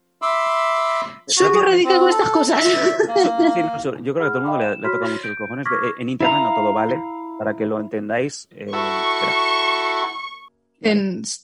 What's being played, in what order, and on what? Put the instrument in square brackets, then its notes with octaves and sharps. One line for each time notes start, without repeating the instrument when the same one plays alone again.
[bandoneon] E5 B5 C6 D6 E6
[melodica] F#4
C4
A4
E5
A#3
[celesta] G#4 F#5 B5 F6
D#5 F5 G5 B5 D6
E7
F#4 C#5 B5 C6 F6 B6
G6 D7
C#6 D6 F6 G#6 A#6 B6
[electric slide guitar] E4 F5 A#5
[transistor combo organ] E4 F#4 A4 [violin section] C#6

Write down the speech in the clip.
Soy muy radical con estas cosas. Sí, no, so- yo creo que a todo el mundo le, ha- le ha tocado mucho los cojones. De, eh, en internet no todo vale, para que lo entendáis. Eh, espera. En, En